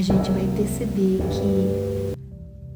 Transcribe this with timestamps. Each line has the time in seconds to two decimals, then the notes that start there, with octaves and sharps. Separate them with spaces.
0.09 C2 F#3 A#3
1.19 D2 G2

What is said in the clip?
gente vai perceber que